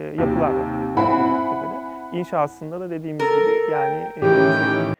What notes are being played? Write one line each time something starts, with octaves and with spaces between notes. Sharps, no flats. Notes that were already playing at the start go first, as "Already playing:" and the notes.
D#2 C3
C4 E4 F#5 G#5 B5
A4 A#4
G5
A2 D#3 E3 C#4 G4 G5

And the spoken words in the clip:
yapılar var e, Göbektepe'de. İnşasında da dediğimiz gibi yani e, şey